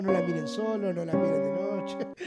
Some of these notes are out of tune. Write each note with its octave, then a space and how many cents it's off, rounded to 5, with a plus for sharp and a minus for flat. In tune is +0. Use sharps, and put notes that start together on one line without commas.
A#3 +30 C#4 +0 C#5 +0
G3 +0 C#4 -5